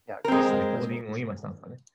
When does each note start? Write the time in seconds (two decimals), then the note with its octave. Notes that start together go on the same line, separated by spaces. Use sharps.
0.24 A#4
0.28 C4
0.32 G#3